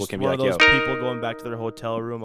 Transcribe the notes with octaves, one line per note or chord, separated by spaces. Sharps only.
D#4 A#4 A#5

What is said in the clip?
just can be one like, of those "Yo, people going back to their hotel room